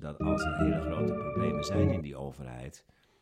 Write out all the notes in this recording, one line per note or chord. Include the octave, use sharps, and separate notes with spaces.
D#2 D#3 G3 D#5
F5
D#2 D#3 G3 E5
D5
A2 F#3 A3
A2 F#3 A3
F#2 D#3 G#3 C#5